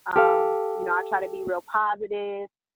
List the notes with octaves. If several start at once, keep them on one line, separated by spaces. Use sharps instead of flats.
G4 A4 F5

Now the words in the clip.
Um, you know, I try to be real positive.